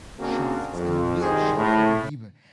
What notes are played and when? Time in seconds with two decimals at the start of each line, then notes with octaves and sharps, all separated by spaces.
0.19 C#3 A#3 C4 D4 F#4 G#4
0.73 F2
1.22 C2 G2 D#3 G#3 G#4 C5
1.57 A2